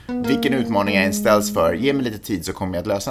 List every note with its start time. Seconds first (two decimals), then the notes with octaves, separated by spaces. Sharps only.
0.09 B3
0.24 A#3
0.87 A3
0.95 G3
1.02 G#3
1.58 B3
1.68 A#3
1.79 A3